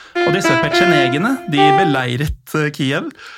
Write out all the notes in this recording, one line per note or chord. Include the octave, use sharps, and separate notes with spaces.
F4
E4
F4
G4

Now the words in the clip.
Og disse petsjenegene de beleiret Kiev,